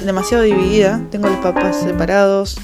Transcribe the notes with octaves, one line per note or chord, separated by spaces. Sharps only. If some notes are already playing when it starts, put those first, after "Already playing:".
G#4 D6
E3 G#3 C4 G#4 A#5
C4 E4 G4 C#5 B5
D4 C5 G#5 A#5
F3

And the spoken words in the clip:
demasiado dividida, tengo los papás separados,